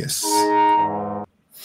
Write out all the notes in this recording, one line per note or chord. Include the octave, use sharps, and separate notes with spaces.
D#4 G#4 A#5
E2 G#2